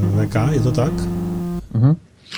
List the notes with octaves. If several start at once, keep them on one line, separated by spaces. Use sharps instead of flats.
G2 F3
D#3
G1 D#3
G1
G2 F3
G2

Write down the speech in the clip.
VK, je to tak? Uh-huh.